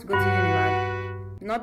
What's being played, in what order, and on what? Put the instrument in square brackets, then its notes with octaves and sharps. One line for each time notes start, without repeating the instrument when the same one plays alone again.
[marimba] G2 G3 [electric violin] F#4 B4 [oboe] F#5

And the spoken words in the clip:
to go to Unilag. Not